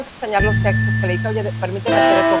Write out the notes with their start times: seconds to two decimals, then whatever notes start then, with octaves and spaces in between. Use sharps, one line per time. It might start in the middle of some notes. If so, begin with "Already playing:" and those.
0.40 A2 A6
1.88 E4 C5 E5